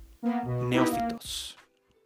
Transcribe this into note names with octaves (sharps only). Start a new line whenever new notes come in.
A#3 B3
B2
B3 D#4 E4 G4 B4
A#3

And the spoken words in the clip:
neófitos,